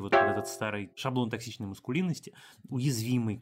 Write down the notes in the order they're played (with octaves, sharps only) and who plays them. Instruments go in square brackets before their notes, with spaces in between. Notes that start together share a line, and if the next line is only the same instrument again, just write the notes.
[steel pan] F4 G4 C#5 E5